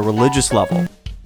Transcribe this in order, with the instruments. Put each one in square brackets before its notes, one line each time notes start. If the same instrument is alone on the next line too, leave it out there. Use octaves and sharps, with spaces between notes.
[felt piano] F#5 A5 B5
C#5
[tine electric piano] F3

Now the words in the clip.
religious level.